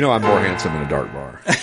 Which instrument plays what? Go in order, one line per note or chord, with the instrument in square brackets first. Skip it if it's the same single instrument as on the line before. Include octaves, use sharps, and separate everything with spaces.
[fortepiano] A#1 G#3 A4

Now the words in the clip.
know, I'm more handsome in a dark bar.